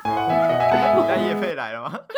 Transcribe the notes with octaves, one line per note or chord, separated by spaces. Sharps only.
A2 G#5
F#5
E3 B3 E5 G#5
B2 D#5 F#5
E5 G#5
G#3 B3 F#5 A5
E5 G#5
A2
G#3 B3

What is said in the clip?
你带叶佩来了吗？